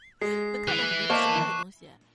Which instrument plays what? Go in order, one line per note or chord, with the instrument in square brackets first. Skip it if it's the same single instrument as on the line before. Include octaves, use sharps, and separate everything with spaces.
[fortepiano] G#3 [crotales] C7
[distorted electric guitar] E3 [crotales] F#6
[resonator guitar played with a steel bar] A#3 C5 A5 [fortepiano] D#5 [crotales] C#6 D6 E7